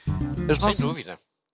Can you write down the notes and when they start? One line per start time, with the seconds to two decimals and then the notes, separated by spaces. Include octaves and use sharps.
0.07 E1 F#2 D3
0.21 C#2 C3 D4
0.37 D2 F3
0.50 B1
0.79 C#3 A#3 B3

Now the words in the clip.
As Sem nossas, dúvida.